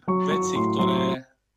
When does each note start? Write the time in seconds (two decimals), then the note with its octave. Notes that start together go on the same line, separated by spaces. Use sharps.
0.08 F#3 C#6
0.31 F#3 C#6
0.55 A2 C6
0.79 F#3 C6
0.97 C6